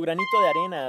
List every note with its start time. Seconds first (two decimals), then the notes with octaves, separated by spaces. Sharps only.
0.19 C6